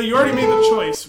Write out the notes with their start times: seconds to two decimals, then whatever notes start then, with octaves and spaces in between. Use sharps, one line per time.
0.14 C4
0.23 G#4
0.33 B4
0.42 A4